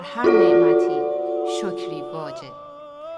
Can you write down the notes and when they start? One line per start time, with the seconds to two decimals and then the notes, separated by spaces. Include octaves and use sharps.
0.24 F4 F#4 A4 D5 F#5